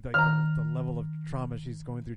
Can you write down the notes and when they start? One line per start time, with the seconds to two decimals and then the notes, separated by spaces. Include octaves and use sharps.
0.14 D#3 A#5 F6